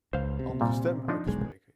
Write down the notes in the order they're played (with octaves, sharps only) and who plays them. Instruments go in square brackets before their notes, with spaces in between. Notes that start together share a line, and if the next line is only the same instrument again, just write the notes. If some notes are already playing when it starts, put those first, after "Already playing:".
[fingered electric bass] C#2 [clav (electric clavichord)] C5 F5
[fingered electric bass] C3
[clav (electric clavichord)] A#2 G3
F3 D4 D#4
[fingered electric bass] E1 B1 G#3